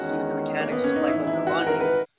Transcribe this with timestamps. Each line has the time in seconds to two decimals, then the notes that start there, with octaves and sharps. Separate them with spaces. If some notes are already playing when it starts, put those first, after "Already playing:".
Already playing: E2 D#3 G#3 C#4 F#4
0.60 A#3
0.72 B3
0.84 C#4
0.96 D#4
1.07 G#1 G#2 E3 E4
1.27 E4
1.47 F#4
1.67 A#4
1.81 B4